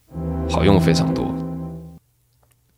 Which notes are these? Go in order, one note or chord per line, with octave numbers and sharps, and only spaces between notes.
D#2 E3 C4